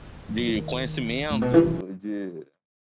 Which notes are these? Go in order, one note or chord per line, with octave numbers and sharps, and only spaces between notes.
E3
F3
E3
D#3
A2
B2
E3
E3